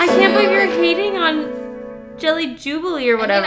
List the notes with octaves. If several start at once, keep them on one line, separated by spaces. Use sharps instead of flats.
A3 B3 C#4 B4 C#5 E5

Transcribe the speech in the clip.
I can't believe you're like- hating on Jelly Jubilee or whatever.